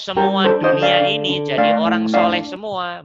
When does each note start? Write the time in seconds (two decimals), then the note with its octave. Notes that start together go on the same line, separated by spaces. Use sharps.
0.17 G3 G4 A#4
0.44 D4 A4 C5
0.64 C5 D#5
0.73 D3
0.82 D5 F5
1.01 D3
1.29 D3
1.58 A3 D5 F5
1.86 A2
2.14 D4 D5 F5